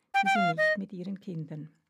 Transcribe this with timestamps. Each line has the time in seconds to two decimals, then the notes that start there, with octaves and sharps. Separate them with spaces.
0.14 G5
0.25 G5
0.36 F5
0.58 D#5